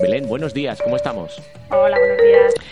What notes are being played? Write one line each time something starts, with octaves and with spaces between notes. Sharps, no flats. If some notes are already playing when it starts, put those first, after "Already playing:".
Already playing: C#5
D5
C#5
B4
A#4
B4